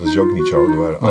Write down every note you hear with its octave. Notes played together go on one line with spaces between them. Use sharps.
D#4
F4
F#4
F4
D#4